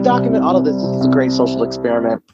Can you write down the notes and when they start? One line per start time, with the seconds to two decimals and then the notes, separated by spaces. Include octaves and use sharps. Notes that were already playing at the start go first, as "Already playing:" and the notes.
Already playing: C2 G3
0.11 C3
0.28 C2
0.48 C2
0.66 G3
0.84 C3
1.01 C2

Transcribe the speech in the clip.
document all of this. This is a great social experiment.